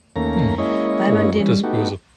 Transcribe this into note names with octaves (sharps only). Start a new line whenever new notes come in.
D#2 A3 A#3 C#4 A#5
G#3 A#3 C#4 E4 C#5 D#5
E3 C#4
A3 B3 D#4 F#4 G4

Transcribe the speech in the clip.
Mhm. Weil oh, man den das ist böse.